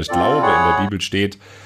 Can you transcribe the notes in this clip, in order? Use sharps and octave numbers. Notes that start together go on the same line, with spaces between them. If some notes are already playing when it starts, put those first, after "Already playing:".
C4 F4 A4 D5
E4 G#4 C#5 F#5